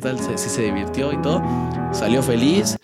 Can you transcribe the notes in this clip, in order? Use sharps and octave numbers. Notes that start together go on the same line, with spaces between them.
G#3
F#2
G#3
C#4
E2
G#3
C3
E3
E2
B2
E2
E2
G3
E3
G3
G2
A2